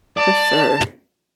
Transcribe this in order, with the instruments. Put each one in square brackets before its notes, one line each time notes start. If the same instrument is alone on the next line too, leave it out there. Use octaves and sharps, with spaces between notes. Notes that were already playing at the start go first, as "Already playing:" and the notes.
[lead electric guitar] D5 [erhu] A5